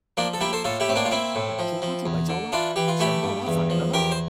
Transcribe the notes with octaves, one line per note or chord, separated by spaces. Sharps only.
F3 A#3 D4
A4
A#3 E4 G4
A4 C5
A2 F4 A4
E4 G4
A2 C4
A#3 D4
F4
A#3 C4 E4
A2
F3
F3
E2
D3
E3 D4 F4
E3 G4
F4
A3 E4 G4
G2
E2
F3
E2 G4 A#4
C5